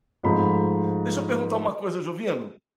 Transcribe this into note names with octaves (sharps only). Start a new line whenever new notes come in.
G#2 F3 A3 B5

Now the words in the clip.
Deixa eu perguntar uma coisa, Jovino.